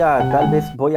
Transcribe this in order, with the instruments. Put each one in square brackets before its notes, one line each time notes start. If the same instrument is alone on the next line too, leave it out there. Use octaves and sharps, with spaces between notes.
[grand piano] C3 F#5
G#5
D#3 G#3 F#5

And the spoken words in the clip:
a tal vez voy